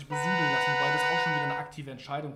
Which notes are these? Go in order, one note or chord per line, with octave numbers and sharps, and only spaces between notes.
B4 F#5 A#5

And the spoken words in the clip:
du dich besudeln lassen, wobei das auch schon wieder eine aktive Entscheidung